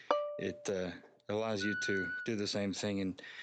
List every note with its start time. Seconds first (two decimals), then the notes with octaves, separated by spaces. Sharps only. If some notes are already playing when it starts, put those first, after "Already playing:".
0.11 D5
1.61 F#6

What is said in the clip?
it uh, allows you to do the same thing, and